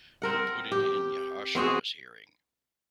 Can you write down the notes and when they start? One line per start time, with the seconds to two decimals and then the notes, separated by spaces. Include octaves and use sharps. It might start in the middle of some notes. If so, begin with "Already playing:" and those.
0.22 C4 A#4 F#5
0.72 G4
1.55 B3 C4 F#4 G#4